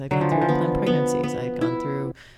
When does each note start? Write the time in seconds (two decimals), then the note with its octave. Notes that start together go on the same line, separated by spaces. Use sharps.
0.11 D3 F#3
0.21 F3
0.32 E3
0.41 F3
0.49 B3
0.87 B3
1.24 B3
1.61 E4